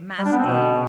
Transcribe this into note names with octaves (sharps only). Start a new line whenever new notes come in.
G3
D4
B3
C4
B2